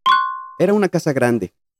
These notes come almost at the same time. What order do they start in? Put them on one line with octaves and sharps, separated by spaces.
C6 C#6 F#6